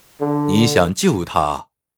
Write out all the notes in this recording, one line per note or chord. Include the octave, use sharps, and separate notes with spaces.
D3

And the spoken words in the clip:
你想救他，